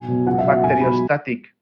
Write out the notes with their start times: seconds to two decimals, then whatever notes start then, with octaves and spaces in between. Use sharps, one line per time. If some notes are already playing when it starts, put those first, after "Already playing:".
Already playing: B1 G#5
0.08 B2 F#3
0.27 C#2 F#5
0.38 E5
0.45 B2 F#3
0.51 F#5
0.63 B1 G#5
0.81 B2 F#3 B5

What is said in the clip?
bacteriostatic